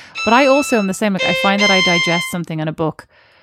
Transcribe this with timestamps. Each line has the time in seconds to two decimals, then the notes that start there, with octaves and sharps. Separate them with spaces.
0.16 E6
1.19 C5
1.59 C6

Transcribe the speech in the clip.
But I also am the same. Like I find that I digest something in a book